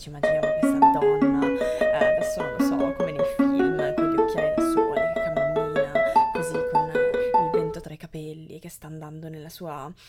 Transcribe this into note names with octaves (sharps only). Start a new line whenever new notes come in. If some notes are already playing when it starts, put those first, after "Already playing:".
D#5
D#5
C#4
A5
G#4
C#4
B4
D#5
D#5
D#5
D#5
B4
C#4
C#5
C#5
C#5
C#4
F#4
D#5
E4
A4
D#5
E4
A4
E5
E5
E5
A4
C#5
E5
A5
B4
B4
A5
B4
B4
A5
A4